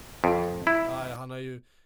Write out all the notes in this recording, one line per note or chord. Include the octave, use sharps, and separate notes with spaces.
F2
E4